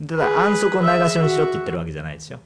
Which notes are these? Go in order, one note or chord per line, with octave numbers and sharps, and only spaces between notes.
G#4 B4
E5
F#4